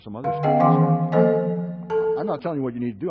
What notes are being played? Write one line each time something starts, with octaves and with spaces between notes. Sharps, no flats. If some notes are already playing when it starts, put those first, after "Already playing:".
D3 F5
B3 C#4 G#4 D#5 F#5 G5
D#3 E3 F5 G#5 C6 D6
F3 A#3 A4 C5 D#5 G#5
A4 A5